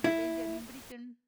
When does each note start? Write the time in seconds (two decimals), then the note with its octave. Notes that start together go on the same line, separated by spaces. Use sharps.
0.04 E4